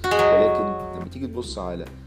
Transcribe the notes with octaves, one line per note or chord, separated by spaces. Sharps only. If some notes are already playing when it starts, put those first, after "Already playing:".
F#4
G#3
F#3